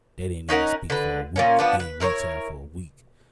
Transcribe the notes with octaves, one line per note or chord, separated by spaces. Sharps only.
C#4 D#4 A#4 F#5
D3 B4
A#2 A#3 C#4
F3 B3 D4
B4
E4 A#4 C5 C#5